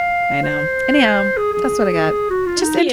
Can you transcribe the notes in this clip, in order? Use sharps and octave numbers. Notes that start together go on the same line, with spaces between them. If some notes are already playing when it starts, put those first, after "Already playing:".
Already playing: F5
C5
G#4
G#4
F#4
F4
D#4